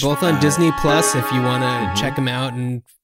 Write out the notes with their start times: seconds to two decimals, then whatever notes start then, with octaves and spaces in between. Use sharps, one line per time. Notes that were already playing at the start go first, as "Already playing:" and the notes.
0.11 C#4 G#5 A5
0.88 D#4 G#4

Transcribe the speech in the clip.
They're both on uh, Disney Plus. If you want to Mhm. check them out and